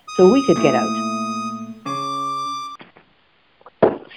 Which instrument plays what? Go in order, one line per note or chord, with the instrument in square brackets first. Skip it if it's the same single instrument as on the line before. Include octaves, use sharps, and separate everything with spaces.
[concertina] D#6
[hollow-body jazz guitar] A#2 A3 E4
[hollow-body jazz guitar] C#3 [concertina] D6